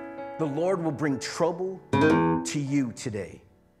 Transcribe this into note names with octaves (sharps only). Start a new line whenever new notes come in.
C#3
D#3
E2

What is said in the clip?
The Lord will bring trouble to you today.